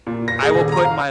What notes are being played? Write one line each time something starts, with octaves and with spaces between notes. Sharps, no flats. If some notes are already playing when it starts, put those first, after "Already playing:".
A#2
A#6
G#4
D#1
A#5
F5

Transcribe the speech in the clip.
I will put my